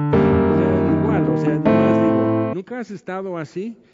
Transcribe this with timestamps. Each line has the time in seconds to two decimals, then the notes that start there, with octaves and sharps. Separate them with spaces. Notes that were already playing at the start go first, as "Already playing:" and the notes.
Already playing: D3
0.12 F#2 G3 A#3
0.32 F#2
0.50 D#3
0.70 F#2
0.89 D#3
1.08 D#3
1.28 D#3
1.47 D#3
1.65 A2 A3 C4
1.85 A2
2.04 A2
2.23 A2